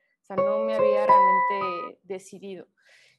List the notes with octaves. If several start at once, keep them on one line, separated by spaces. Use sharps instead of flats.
C#5
C5
B5
D#6